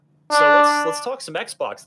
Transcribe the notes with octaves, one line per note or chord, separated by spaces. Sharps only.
D4